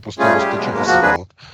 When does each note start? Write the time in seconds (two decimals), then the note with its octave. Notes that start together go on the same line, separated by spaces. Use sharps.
0.19 G3 A3 C#4 F4 G#4
0.39 G3 G4
0.57 B2 F#3 G#3
0.72 G#2 B2 G#3 A#3
0.86 F3 A#3 F#4
1.02 G#3 C4 D4 G#4 B4